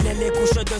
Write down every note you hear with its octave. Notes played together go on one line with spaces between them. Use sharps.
A#4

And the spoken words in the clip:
lait, les couches de